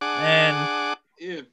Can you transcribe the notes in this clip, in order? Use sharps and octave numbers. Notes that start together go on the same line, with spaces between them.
D4 G#4 F#5 D6